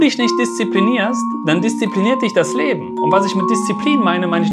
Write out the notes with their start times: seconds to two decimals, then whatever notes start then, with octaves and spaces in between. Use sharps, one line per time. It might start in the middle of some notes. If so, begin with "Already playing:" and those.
Already playing: A#3
0.20 F4 C6
0.48 A#3
0.76 A#3 C#6
1.04 A#3
1.32 D4
1.59 A#3
1.86 A#3 C6
2.14 A#3
2.42 F#4
2.70 A#3
2.97 F#4 A#5
3.11 B5
3.26 A#3 C6
3.39 C#6
3.52 G#3
3.62 C#6
3.81 C4
4.08 G#3
4.36 G#3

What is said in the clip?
dich nicht disziplinierst, dann diszipliniert dich das Leben. Und was ich mit Disziplin meine, meine ich